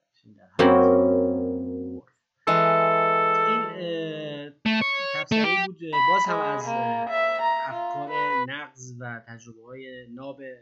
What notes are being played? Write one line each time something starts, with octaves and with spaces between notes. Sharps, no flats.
F#2 A#3 C4 C#4 F#4 B5
E3 G#3 A4 B4
A3
C#5
A3
G4
B5
G#3
A#3
E5
A#5
F4
B4